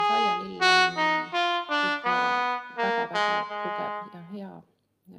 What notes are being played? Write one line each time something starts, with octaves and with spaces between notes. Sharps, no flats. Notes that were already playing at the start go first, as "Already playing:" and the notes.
Already playing: G#4
F#4
D#4
F4
D4
B3
A#3
G#3
G#3